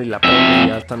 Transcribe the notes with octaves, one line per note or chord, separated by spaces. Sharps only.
F2 E5